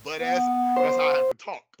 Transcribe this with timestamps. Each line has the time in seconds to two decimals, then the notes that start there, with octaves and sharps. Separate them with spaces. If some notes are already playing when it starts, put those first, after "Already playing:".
0.19 B3
0.76 C5